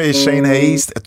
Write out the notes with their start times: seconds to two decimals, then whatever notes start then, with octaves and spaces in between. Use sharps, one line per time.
0.14 C#3